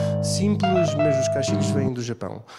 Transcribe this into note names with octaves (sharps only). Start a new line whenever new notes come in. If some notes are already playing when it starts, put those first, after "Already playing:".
Already playing: G#2 D#3 D5
F5
E5
D#5
E5
G#2 D#3 G3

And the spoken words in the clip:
simples, mas os caixilhos vêm do Japão.